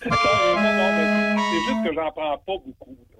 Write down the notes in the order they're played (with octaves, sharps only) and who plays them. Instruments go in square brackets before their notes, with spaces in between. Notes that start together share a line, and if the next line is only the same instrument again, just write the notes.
[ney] A4 [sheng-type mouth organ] F5 C6 D6
[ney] D5
[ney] G#3 [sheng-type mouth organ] E5 G#5
[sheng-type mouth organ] A#5 B5 C#6
[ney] A3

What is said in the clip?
Non, non, mais c'est- juste que j'en prends pas beaucoup.